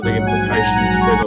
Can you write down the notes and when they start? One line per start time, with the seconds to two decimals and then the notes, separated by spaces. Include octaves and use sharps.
0.02 A#1 G#2 F#3 F#5
0.26 G#5
0.51 A#5
0.63 G#5
0.76 F#5
0.88 A#5
1.01 C#6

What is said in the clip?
the implications when a